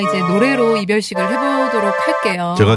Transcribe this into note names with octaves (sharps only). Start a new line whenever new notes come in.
D3 D#5 C#6 D#6
C5 D5 E5 A5